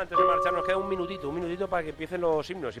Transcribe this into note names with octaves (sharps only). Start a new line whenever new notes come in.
F#4 C#5 C#6 D6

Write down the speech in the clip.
Antes de marchar nos queda un minutito, un minutito para que empiecen los himnos y